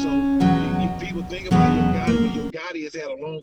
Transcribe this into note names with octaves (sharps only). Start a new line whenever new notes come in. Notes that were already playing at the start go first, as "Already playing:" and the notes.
Already playing: C#4
E2 B2 F#3
E2 B2 F#3 B3
A#3